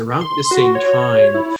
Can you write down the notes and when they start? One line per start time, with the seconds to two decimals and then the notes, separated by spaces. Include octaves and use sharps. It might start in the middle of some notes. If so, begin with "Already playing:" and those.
0.21 C6
0.51 F#4
0.75 C#5
1.34 E4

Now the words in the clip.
around the same time